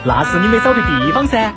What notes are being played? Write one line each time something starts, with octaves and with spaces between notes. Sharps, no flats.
B3
D5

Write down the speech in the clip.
那是你没找对地方噻！